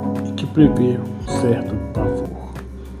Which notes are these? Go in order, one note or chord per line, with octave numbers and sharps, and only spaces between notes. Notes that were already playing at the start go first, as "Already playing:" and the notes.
Already playing: C#3 G#3 B3
B2 G#3 B3
C#3 F#3 B3 C#5
C#3 F#3 B3 B4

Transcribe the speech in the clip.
e que prevê um certo pavor.